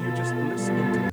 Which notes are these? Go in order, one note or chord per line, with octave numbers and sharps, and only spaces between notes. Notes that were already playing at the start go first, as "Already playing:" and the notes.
Already playing: B2 B3 F4 A4
B2 G3 B3 F4 A4